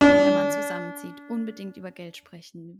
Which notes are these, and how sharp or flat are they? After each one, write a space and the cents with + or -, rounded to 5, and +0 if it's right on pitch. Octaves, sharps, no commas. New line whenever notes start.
D4 -35